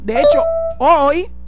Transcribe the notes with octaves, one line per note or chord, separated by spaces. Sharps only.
F5
D5
E5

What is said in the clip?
De hecho, hoy